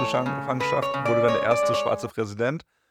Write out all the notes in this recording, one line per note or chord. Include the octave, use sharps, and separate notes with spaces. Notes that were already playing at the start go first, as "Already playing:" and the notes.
Already playing: E3 A3 C#5
C#3
C#3 B4
C#5
C#3
D5
G#3 C#5
D5
G#3
C#5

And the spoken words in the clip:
Gefangenschaft, wurde dann der erste schwarze Präsident